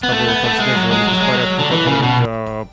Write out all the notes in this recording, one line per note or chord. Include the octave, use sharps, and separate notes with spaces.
B3
A3
B3
A3
G#3
F#3
G#3
F#3
G#3
F#3
D3
E3
C#3
B2